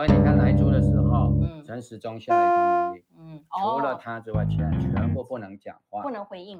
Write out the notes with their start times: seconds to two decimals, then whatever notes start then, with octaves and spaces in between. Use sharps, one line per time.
0.08 C#2 G2
2.31 F4
4.34 G#1
4.58 D#2
4.72 D1 C2 F2 F3
4.99 F#2 D#3 A#3